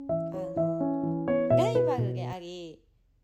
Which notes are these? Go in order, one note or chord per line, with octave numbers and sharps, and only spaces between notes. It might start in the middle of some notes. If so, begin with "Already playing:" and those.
Already playing: C#4
E3 E5
E4 C#5
E3 E5
C#4
E3
B3 C#5
B2 E5
E4 B4
B2